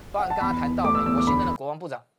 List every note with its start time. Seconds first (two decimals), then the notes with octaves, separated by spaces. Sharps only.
0.19 F#5
0.30 A5
0.41 E2 B5
0.63 E2
0.84 A3 D6
0.95 E6
1.06 E2 E6
1.18 D6
1.27 D2 B5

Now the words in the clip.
包含刚刚谈到美国新任的国防部长